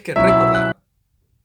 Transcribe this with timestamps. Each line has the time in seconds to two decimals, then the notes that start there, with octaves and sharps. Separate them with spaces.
0.16 B2 F#3 C#4 E4 E5
0.29 E6
0.41 E6
0.55 F#6